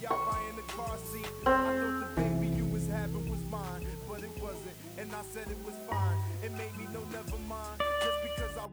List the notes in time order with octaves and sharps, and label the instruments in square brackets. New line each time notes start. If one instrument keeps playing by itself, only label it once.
[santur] C#6
C4
[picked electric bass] B1 C3 E3
[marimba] G2
[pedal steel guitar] D5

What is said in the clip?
out buying the car seat. I thought the baby you was having was mine, but it wasn't. And I said it was fine. It made me know never mind. Just I